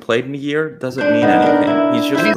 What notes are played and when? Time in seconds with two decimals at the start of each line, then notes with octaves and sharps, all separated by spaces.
0.98 D4 C5
1.22 D#3 B3
1.42 D4 A#4
1.67 E4
2.15 E4 C5